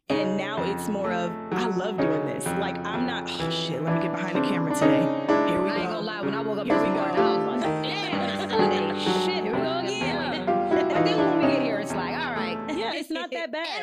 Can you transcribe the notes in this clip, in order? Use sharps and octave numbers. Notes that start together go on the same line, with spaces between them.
C#3 C#4 D#4
F2
A3
F#3
C#3 C#4 D#4
F2
F2
E3
E3 D4 E4
C#3 C4 D4
D4
C#3 C#4 D#4
G#3 D4 E4
F3
C#3
C4 D4 E4
A3 F4 G4
D#3
G2
A4
G2 F#4 G#4
F#3
C3
E2
G3 F4 G4
E4 F#4
E3 D#4 F4
D4 E4
C3 C#4 D#4
E2
A3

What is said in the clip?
And now it's more of, I love doing this. Like, I'm not, oh shit, let me get behind the camera today. Here we I go. I ain't gonna lie. When I woke up Here this we morning, go. I was like, "Damn, it's Sunday. Shit." Here we go together. again. But then when we get here, it's like, "All right, Yeah, it's not that bad.